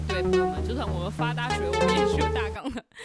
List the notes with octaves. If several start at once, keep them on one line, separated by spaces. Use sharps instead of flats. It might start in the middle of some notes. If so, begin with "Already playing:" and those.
Already playing: D#2
F#4
F#3
F#4
D#2
D#2
D#3
D#2 G#4
A4
F#3 C5
A4
G#4
D#2
A4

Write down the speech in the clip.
对，朋友们，就算我们发大水，我们也是有大纲的。